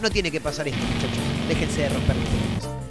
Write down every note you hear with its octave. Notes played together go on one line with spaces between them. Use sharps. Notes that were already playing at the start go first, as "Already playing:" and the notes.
F#2 A#2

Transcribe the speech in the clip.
No tiene que pasar esto, muchachos. Déjense de romper las pelotas.